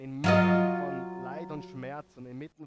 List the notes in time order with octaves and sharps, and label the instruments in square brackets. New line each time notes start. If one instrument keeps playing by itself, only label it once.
[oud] F#3 F4 D#5